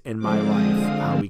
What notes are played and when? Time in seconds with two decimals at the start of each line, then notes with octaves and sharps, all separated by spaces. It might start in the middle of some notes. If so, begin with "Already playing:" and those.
0.19 D3 F3 G#3 C4 D6
0.48 D#6
0.78 F5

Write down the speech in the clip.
and my life, how we